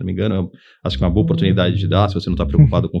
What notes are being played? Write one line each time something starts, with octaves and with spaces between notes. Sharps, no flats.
C2
E3
G2
C#2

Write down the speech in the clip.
não me engano. Acho que é uma boa oportunidade de dar, se você não está preocupado com